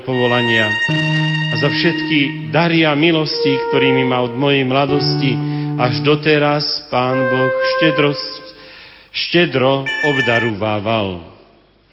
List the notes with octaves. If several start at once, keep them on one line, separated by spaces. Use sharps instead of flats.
A#5
D#3 D#4
A#4
D3 F#4
C5
A5 D7 F#7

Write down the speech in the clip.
povolania a za všetky dary a milosti, ktorými ma od mojej mladosti až doteraz Pán Boh štedro, štedro obdarúvával.